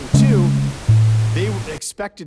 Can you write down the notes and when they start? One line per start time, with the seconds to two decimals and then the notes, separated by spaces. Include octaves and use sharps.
0.14 C#3 G#3 A3 C#4
0.88 A2